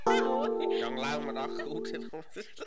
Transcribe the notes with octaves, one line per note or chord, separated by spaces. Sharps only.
A#3 F4 G4 A4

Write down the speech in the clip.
អូយចង់ឡើងមកដល់គូតទៀត